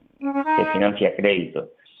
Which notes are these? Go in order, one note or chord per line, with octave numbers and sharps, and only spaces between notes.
C#4
C#4
D#4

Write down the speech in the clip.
se financia a crédito.